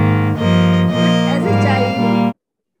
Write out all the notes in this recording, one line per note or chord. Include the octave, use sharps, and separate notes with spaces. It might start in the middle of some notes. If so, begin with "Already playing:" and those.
Already playing: G#2 D#3 A#3
G2 F3 A#3 D#5
A#2 F3 A#3 D#5
G#2 G3 A#3 F5
A#2 G3 A#3